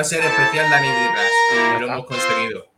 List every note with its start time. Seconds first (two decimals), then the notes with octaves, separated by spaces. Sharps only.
0.20 C4 E4 G4 A4 A5
0.51 A#4 A#5
0.83 A#3 F4
1.15 A#4 A#5
1.47 G3 A#3 E4 G4
2.11 C4 F4 C5 C6